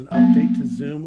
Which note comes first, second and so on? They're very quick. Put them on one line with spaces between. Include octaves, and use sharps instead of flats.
F#3 B3 A#3